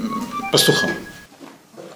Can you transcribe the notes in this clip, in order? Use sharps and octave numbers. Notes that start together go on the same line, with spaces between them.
C#6
A#5
D6
G5
G#6